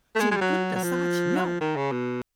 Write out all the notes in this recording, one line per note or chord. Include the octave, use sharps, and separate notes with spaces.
A3
G#3
G#3
G3
F#3
F#3
F3
F#3
F3
D#3
C#3
B2